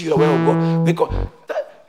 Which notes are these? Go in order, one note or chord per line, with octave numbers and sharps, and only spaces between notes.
E3
F#1